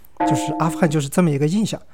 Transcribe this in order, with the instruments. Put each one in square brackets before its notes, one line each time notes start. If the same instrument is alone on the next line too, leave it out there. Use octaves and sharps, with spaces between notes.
[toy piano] D#4 E4 C5 D5 F5 A5